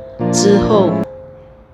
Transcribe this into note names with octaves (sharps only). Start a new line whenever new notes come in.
A#2 F3 A#3 D4 F4
A2 F3 G#3 C#4 E4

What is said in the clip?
之后，